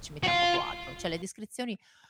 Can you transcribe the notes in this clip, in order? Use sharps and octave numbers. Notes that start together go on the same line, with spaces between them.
F#4
F4